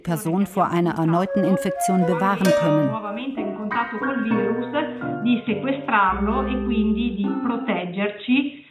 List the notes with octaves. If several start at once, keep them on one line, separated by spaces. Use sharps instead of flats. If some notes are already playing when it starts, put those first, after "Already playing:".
C#5
F5
B4
D#4 D5
D#4 F#4 E5
B5 C6 D#6 G6 A#6 C#7
B3 C4 C#6 F6 G6 G#6
B2 A#3 A#5 C#6 A6 C#7
B2 D3 F4 F6
G2 D3
B1 G#3 F#5 D6
G4 A4 D#6
C4 C#4 E4 A5 E6